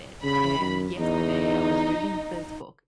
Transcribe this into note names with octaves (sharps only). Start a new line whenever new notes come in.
C#3 B5
F#2
E2 D#4